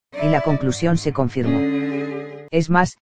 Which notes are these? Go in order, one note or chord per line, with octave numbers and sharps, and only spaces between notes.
E4 D5
G#2
D3 G#3 C#4 G#4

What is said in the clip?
y la conclusión se confirmó. Es más,